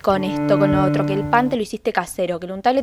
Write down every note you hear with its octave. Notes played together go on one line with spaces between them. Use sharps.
D3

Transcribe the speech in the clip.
con esto, con lo otro, que el pan te lo hiciste casero, que el untable